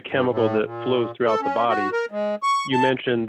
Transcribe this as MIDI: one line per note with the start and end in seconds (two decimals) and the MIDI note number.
0.11 0.25 43
0.30 0.58 45
0.63 1.11 46
1.26 1.41 69
1.41 1.64 61
1.69 1.90 66
1.92 2.06 70
2.11 2.35 56
2.43 2.67 85
2.72 2.89 81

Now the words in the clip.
chemical that flows throughout the body. You mentioned